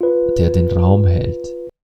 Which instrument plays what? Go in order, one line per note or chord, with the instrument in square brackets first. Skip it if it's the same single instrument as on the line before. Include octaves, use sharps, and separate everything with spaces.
[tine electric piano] F4 B4